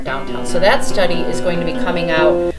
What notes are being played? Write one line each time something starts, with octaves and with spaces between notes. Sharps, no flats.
G3
B2
B2
C4
G3
B2
B2
C4
B3
C5
F3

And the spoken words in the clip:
downtown. So that study is going to be coming out